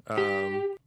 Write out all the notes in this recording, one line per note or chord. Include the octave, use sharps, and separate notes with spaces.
G4